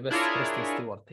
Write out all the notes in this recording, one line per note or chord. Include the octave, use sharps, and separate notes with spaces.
D4 E4 F4 G#4 A#4 C#5